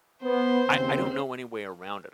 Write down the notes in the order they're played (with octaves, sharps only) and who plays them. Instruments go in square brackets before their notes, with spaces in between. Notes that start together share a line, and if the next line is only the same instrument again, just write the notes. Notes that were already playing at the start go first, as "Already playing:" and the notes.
[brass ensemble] B3 [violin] C5
[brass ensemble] D#2 C#3 C4